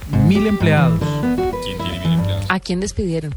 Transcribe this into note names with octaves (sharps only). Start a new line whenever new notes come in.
G#2
G4
G#2
E3
D3
B3
F#4
B4
E4
E5
E3
G2